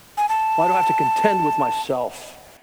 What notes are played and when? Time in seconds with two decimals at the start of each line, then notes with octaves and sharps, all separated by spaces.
0.17 G#5
0.29 A5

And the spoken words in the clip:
Why do I have to contend with myself